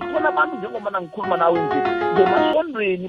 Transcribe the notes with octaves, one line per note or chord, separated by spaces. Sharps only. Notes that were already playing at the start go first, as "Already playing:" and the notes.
F4
F#4
F#4
G#4
F#4
F4
G#4
F#4
F4
D#4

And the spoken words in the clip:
sikhona abantu njengoba nangikhuluma nawe nje ngemasondweni